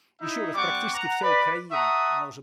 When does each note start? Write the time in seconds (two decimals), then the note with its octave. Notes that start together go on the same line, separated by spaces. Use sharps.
0.22 D#4 E4 E5
0.54 G3 C4 F#5 C#6 D6
0.94 F#5 A#5
1.23 B4 D5 B5
1.72 E5 F#5 A5 A#5 C#6 D#6